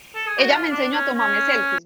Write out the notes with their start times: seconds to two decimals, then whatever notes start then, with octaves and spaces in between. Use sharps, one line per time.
0.15 A4
0.27 G#4
0.39 F#4
0.50 F4
0.71 D4
0.93 C#4
1.15 C#4